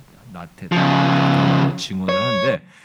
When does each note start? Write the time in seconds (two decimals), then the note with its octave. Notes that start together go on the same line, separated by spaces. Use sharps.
0.72 C#3 F3
2.09 C#5